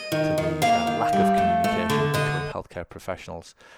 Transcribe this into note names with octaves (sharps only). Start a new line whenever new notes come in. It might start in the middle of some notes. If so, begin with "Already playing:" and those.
Already playing: D#5
D#3
D#3
A#3 F5
D#3
G3
A3
A3
D3
D3 D#5